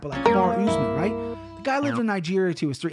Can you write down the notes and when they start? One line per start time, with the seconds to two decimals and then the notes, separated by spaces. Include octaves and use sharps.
0.12 A#1 A#2 C#4
0.26 F2 G3 A3 A#3 A#4
0.67 C2 G2 G#3 E4
1.83 A#2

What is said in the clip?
But like Kamaru Usman, right? The guy lived in Nigeria till he was three.